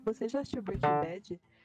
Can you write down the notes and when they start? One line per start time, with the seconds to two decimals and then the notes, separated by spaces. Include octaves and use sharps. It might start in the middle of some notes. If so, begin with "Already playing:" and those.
Already playing: C4
0.74 C3
0.83 D3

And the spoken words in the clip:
Você já assistiu Breaking Bad?